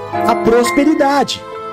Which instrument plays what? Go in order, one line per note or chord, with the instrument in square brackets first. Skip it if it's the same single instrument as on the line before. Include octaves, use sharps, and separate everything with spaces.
[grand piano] G#3 E4 [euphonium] F4 [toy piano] D#5 F5 G#5
[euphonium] F4 [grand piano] C6 A#6 C7